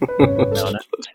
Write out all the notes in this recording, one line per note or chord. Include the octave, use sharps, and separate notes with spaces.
B4
G#1 F#2 C#3 C#5
B4
A4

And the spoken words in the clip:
Não, né?